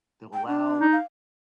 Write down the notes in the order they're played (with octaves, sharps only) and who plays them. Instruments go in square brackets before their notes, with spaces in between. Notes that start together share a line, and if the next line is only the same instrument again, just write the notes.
[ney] G5
D4
[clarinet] D#4
[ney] F5